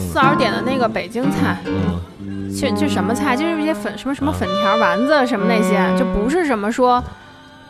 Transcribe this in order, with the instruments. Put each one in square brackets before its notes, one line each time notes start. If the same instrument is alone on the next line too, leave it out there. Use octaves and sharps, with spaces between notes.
[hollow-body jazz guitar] C2 A2 [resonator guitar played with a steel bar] D#3 F4
[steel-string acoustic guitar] E2 D#3 G3 D#4
G2 F3 D4 D5 G5
G#5
D4 A#4 C5 C#5
E3 F#3 G#3
[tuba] G2
[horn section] G#3
[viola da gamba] D5
F#3